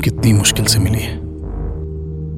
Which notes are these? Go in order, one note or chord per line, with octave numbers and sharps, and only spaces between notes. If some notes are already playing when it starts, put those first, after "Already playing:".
A2
G1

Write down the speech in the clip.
कितनी मुश्किल से मिली है।